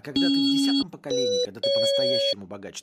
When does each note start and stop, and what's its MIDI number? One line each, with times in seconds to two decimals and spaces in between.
0.16 0.82 61
1.11 1.45 71
1.63 2.33 73